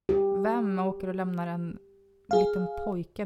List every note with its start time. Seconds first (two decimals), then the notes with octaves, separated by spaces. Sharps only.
0.09 G4
2.31 G#4 F5